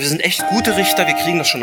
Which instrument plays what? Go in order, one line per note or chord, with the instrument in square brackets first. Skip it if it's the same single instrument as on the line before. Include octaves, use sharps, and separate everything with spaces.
[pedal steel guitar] D#4 [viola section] D#5 F5 [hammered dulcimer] G5